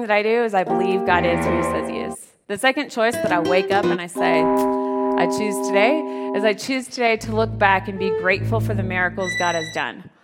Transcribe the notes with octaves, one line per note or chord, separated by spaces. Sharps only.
A#3 G4
E2
C5 E5
E4
D2 D#3
G4 C5
F4 G4
F3 B3 F4 F#4 B4 D5
C4 G4 D#5 G#5 B5
A1
A4
A1
B6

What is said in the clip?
that I do is I believe God is who he says he is. The second choice that I wake up and I say, I choose today, is I choose today to look back and be grateful for the miracles God has done.